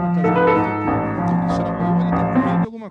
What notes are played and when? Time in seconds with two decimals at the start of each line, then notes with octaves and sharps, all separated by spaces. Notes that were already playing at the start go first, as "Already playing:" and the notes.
Already playing: F3
0.24 G#2 A4
0.36 B4
0.47 A4
0.55 G#2
0.87 A1
1.18 F3
1.49 A1
1.80 F3
2.12 A1
2.35 C4
2.43 F3